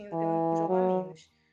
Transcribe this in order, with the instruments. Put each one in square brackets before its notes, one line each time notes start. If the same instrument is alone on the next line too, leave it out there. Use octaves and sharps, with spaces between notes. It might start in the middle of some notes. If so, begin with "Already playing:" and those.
[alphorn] E3
F#3